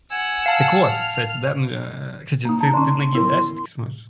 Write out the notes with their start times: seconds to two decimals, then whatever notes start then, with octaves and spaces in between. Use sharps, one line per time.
0.11 F#5 G#5 E6
0.46 F5 A5
0.91 F6
2.45 A#3 D#4
2.61 A5 A#5
2.74 D3 C#4 C6
3.13 B3 E4 A#4